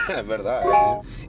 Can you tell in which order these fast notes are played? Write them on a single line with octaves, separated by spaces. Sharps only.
F5 F#4 G4 D#5 G#5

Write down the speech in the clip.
Es verdad, eh, tío.